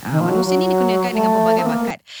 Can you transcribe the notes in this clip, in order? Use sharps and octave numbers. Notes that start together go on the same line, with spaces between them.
D#3
F3
F#3
F#3
A3
C4
A#3